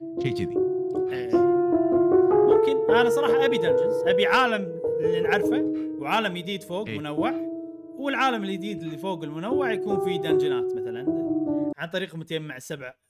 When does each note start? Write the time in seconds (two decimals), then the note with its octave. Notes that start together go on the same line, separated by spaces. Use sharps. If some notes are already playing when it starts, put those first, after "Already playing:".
Already playing: E4
0.17 F4
0.56 F#4
0.95 F#4
1.33 F4
1.72 E4
1.92 F4
2.12 F#4
2.31 G#4
2.50 A4
2.89 A#4
3.28 A#4
3.67 B4
4.06 B4
4.84 A#4
5.03 A4
5.23 G#4
5.42 D#4
7.17 E4
9.51 F#4
9.90 G4
10.30 F#4
11.07 E4
11.26 D#4
11.46 D4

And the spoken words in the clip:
شيء كذي إيه ممكن أنا صراحة أبي dungeons أبي عالم اللي نعرفه وعالم جديد فوق إيه. منوع والعالم الجديد اللي فوق المنوع يكون فيه دنجنات مثلا عن طريق متجمع السبع